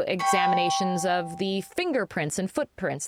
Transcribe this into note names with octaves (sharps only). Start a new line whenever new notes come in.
G5 B5 C#6